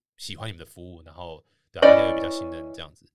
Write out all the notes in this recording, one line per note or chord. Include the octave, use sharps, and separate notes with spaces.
E3 C#4 D5 D#5 B5